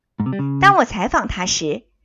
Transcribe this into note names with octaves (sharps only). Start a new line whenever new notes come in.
G#2
C3
G3
C#3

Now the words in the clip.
当我采访他时，